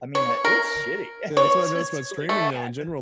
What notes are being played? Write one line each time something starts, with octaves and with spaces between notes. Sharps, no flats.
C#5
A#4
C#5
A3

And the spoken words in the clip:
I mean, uh, it's shitty. Yeah, that's what I've noticed about just really streaming though in general.